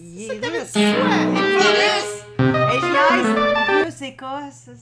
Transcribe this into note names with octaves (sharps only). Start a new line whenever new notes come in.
G#3
B1
G4
G#3
C3
D#5
D#6
F4
C#5
B3
A3
D5
A5
G4